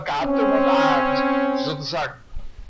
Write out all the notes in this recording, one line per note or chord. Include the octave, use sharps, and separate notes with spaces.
C4 C#4